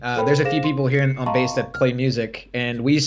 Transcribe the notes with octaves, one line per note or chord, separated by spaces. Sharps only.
A4 A#4 C5 G5 B5
G#4 C5 F5 A#6 E7
C6
C7 C#7
D#5 F5 A5 A#5 C6 C#6
F6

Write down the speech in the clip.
Uh, there's a few people here in, on base that play music, and we used